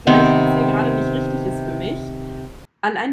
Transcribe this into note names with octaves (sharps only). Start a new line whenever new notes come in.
C3 D#3 B3 C4